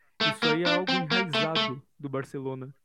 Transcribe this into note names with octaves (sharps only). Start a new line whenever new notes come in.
A3
A#3
D4
C4
A#3
A3
A3